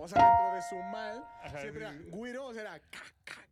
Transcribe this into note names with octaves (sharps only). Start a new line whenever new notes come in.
F5 A#5